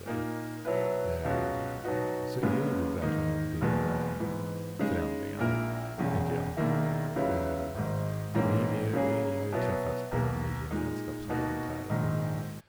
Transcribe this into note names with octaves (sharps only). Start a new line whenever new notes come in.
A#2 A#3 D#4
B2 F#3 B3 E4 B4
C#2 B2 F#3 C#4 F#4
B2 F#3 B3 D#4 F#4
F#1 F#2 C#3 G#3 B3
G#2 D#3 A#3 D#4
F#1 E2 B2 G#3 B3
G#2 E3 B3
C#3 G#3 D#4
A#1 A#2 A#3 E4 A#4
E1 E2 C#3
E1 D#2 D#3 A#3 E4
C#2 C#3 F#3 B3 E4
G#1 G#2 D#3
A#1 G#2 E3 A#3 C#4
C#3 F#3 A#3 C#4 G#4
B2 F#3 B3 E4
B1 B2 A#3
A#2 G#3 D#4
B2 A#3 D#4 F#4
A#1 G#2 D#3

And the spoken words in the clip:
dig, eh, så är ju du verkligen en del av förändringen, tänker jag. Eh, vi, vi, vi har ju träffats på ny gemenskap som volontärer. Mm.